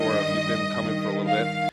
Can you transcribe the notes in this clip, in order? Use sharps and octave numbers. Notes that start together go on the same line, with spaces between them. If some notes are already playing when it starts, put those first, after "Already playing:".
Already playing: G2 D#3 D#5
G2 D#3
F5